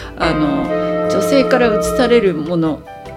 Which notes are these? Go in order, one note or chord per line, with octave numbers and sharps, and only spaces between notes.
F3 D#4 C5
A4 D#5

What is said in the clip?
あの女性からうつされるもの